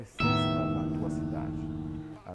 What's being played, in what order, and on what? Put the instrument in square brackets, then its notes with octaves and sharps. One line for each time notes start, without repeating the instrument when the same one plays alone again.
[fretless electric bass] F#1 D#2 B3 [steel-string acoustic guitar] A2 D#3 [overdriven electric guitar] E5